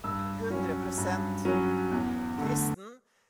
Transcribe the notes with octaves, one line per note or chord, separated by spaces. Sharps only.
G2 E6
F#3 C#4
G2
F#3 C#4
E2
D3 A3